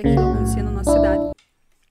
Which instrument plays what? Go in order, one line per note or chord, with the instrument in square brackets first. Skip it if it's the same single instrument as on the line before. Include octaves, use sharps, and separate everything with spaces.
[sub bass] B1 [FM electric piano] C#3 A#3
[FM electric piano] F#4
A2
D4 E4